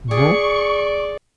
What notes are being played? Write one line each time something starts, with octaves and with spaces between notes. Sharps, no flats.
G#4 D5 C#6